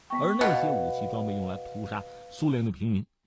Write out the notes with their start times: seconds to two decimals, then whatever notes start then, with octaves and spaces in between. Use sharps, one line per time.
0.10 B3 G5 C#6 B6
0.41 B2 B4 F5